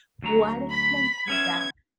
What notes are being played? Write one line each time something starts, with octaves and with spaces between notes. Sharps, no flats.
D2 F#3 A#5
B5 B6
B3 C#4 E5 G#6